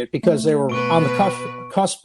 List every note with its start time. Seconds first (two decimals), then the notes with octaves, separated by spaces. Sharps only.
0.23 A3
0.69 B2 B4 C#6 D7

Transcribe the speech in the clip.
it, because they were on the cusp, cusp